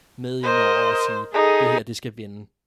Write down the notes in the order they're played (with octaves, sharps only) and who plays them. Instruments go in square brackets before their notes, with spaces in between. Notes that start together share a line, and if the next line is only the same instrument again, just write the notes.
[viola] A#4 D#5 [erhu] C5
[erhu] D#4 [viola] G#4 A4